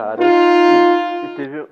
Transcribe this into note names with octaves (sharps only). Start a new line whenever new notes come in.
D#4 F4